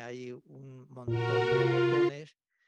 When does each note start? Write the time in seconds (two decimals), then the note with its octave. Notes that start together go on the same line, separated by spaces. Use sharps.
1.08 A#2 F#4 A#4
1.52 C3 F4